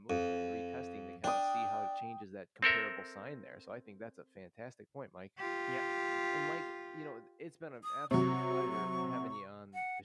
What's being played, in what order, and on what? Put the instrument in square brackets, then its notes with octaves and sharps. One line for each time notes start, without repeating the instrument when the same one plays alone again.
[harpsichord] F2
[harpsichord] D4 [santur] G5 D#6
[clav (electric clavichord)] C4 A4 A#4 E5
[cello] F4 G4
[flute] D#6
[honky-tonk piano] C3 F#3 [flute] C#6
[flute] F#5